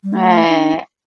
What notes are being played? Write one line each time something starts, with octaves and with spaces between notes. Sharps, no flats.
G3
A3
D#4
D4